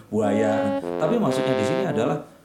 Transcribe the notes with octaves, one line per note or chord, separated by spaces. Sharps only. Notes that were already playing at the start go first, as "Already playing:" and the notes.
C#4
F2
C3
D3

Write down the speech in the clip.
Buaya. Nah, tapi maksudnya di sini adalah